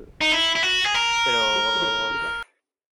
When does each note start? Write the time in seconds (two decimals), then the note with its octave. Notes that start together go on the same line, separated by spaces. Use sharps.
0.21 D#4
0.32 E4
0.55 E4
0.63 F#4
0.85 G#4
0.94 A#4